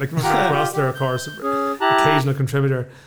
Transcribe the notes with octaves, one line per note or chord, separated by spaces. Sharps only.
F4 G4 F#5 G5 A#5
F4 G4 G6
G4
G6
C#4 G#4
E4 G4 A5 A#5 F#6